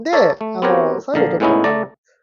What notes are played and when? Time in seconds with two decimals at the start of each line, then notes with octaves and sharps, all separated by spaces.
0.13 A4 A#4 C#5 D5
0.41 A3
0.62 B3 C4 F#4 G4 A#4 C#5
1.14 A#1 D3 A#4 F5
1.40 A2 G#3 B3 C#4 D#4 E4
1.64 A3 D5 A#5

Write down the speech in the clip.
で、あの、最後ちょっと、あれな、